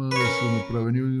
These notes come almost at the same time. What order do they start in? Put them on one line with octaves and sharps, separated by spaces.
B4 C#5 A#4 C#4